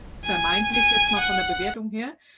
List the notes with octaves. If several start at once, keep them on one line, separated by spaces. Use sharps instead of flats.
G#5
G#5
F#5